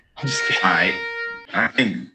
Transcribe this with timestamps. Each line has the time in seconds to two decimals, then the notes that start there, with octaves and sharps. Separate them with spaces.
0.22 A#4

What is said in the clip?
I'm just kidding. All right. I think